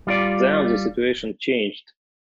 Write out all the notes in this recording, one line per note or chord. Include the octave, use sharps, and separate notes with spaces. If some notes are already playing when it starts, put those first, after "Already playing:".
G3 F4 D5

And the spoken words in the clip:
Then the situation changed.